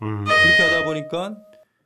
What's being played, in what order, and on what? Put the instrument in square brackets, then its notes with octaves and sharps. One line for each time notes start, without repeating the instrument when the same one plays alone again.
[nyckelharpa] D#5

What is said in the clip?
음, 이렇게 하다 보니까